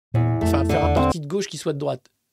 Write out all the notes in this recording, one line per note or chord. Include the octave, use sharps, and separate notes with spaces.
E2 A#2
F2 A3
D3
E2
C4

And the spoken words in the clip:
Enfin, faire un parti de gauche qui soit de droite.